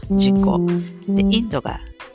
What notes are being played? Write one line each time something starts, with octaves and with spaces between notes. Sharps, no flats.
G3
F3
G3